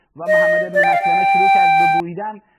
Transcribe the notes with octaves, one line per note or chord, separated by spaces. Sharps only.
D#5
D5
G5
F5
G5